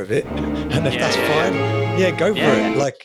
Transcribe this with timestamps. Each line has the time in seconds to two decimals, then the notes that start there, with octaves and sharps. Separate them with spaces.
0.23 D2 C3 D#3
0.71 G2 E3 A3
1.02 C#4 E4 G4 A4 A#4
1.49 A2 F3 G#4 C#5
2.36 A3 C4 E4 F4 A4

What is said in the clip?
of it, and if yeah, that's yeah, fine, yeah. yeah. go for it. Like,